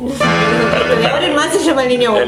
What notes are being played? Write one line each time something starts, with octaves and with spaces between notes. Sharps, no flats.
E2 D5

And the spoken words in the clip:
de ahora en más se llama el niño Bustos.